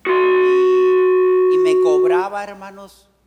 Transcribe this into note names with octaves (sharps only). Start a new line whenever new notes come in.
F#4 C6